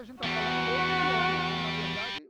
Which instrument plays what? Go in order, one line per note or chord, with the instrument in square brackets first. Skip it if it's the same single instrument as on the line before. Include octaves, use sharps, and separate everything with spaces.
[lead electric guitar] E2 [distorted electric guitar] F3 G3 [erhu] F#4 [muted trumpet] F#5